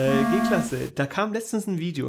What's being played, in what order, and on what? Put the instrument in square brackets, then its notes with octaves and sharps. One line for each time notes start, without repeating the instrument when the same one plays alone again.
[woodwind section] A3 A#3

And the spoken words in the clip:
Äh, G-Klasse, da kam letztens ein Video.